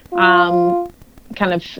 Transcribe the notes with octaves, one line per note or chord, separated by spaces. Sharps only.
F4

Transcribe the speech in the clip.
um, kind of